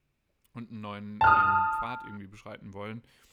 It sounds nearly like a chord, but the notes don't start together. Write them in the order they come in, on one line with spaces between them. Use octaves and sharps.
A5 F6 D#6